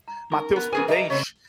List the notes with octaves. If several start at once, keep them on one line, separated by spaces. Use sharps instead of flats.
A#5
C#4 D#4 A#4 C#6
B3
F2 G#4 A4 B4 G#5
G3 D#5 E5 A#5
C#3 A3 C4 C#5